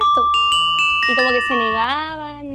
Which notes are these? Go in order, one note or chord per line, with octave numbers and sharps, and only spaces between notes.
D6
F7
F#7
E7
A#6
A6
C#6